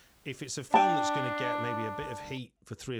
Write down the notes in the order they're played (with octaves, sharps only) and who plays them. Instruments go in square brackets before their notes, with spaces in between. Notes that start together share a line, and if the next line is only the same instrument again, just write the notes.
[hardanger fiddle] D4 [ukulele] G5 A5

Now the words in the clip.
if it's a film that's going to get maybe a bit of heat for three